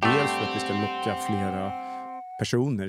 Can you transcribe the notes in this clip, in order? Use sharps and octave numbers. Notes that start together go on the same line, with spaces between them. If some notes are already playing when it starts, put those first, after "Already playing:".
G2 A3 C4 G4 F#5